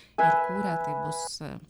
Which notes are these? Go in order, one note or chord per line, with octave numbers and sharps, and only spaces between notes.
B4 E5 G#5